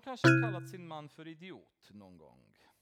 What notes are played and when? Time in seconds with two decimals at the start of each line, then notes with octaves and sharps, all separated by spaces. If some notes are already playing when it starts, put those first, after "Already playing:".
0.24 C3 E4 F6 F#6 G#6 D#7